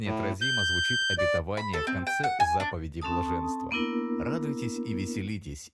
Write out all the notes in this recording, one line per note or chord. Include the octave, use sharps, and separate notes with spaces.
A2
G6
D5
B5
A4
C4
G5
F#5
G#5
D4
C4 C#4 A4 A5 D#6
A#3 B3 D4 E4 A#4